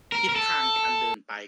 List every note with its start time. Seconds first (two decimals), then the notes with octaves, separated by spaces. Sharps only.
0.12 A#4
0.29 A#4
0.36 A4